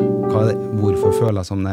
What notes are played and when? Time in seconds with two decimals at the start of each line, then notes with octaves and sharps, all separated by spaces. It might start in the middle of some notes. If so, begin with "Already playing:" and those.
Already playing: B1 A2 G3 D4 G4
0.23 G4
0.83 G4
1.03 A4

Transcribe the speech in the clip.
Er det, hvorfor føler jeg som det?